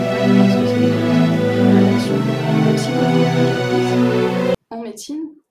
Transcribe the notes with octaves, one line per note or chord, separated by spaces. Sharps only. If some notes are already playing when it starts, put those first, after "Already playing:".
Already playing: B2 G3 B3 E5
A2 E3 B3 F#5
E5
A2 G3 B3 B4
F#5
C3 D#3 A3 E5
F#5
C3 E3 B3 F#5
B2 F#3 B3
A4
C3 F#3 B3 C5